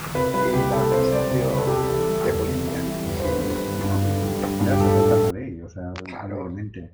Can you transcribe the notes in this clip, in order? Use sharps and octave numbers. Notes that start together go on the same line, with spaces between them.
C3 B4
G3 B4
C2 G4
C2 A4
C3 C5
G3 D5
C2
C2 B4
A4
C3 G4
A4
E3
G3
E2
C3
E3
G3
E2
C5
D3 B4
G3
G2
G2
D3
G3
G2
G2
G4
G3 A4
A2 A4